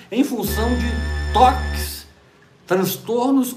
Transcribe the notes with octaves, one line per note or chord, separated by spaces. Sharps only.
D2 A6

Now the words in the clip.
em função de toques, transtornos